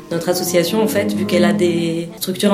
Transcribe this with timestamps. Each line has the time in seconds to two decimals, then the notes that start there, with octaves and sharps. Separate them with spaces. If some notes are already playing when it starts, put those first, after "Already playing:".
Already playing: D#3 F4
0.12 C3
0.31 F2 F#4
0.46 F4
0.52 F2
0.63 D#4
0.72 D#3
0.77 C#4
0.92 G#2 C4
1.08 G#2 A#3
1.24 G#3
1.33 D#3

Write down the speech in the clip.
notre association en fait, vu qu'elle a des structures